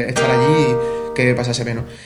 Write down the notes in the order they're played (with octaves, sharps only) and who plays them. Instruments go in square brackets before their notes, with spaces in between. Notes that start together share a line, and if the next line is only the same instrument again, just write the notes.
[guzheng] A#3 D#4 G4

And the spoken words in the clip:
estar allí y que pasase menos.